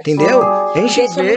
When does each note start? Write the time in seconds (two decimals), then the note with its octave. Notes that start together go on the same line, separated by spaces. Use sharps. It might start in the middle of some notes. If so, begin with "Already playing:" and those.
0.17 G3
0.29 G4
0.41 G#4